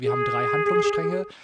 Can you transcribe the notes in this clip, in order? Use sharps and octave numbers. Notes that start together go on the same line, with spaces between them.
G#4